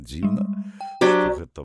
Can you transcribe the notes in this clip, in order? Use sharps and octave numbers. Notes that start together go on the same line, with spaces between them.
G3 G#3
G5
F#3 D4 F#4 G4 C5